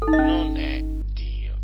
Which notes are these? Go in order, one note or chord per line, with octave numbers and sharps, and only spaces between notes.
A4
D#4
D#5
C#4
D#4